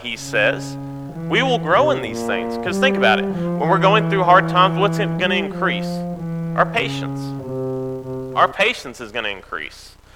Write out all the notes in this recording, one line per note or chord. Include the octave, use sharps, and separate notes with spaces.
C#3
E3
C3
A#2
G3
F3
E3
E3
G3
F3
E3
C#3
C3
C3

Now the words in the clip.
He says, we will grow in these things. Because think about it. When we're going through hard times, what's going to increase? Our patience. Our patience is going to increase.